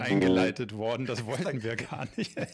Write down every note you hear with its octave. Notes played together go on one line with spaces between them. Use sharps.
G2
F#2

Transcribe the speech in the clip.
eingeleitet worden, das wollten wir gar nicht.